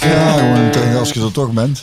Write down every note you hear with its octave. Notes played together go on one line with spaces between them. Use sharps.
D3 E3
D#3
D3
A2
G2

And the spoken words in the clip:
Ja, gewoon meteen als je er toch bent.